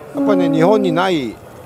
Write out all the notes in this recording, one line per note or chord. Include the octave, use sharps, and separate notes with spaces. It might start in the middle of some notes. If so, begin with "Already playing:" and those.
C#4
C4